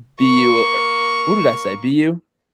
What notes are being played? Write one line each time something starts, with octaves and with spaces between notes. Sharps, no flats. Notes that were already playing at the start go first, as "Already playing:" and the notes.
A#3 C#6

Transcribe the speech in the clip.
BU. Who did I say? BU.